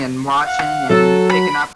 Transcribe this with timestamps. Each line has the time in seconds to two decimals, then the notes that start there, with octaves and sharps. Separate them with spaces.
0.45 F5 F#5
0.90 F#3 A4
1.30 B5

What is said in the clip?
and watching and picking up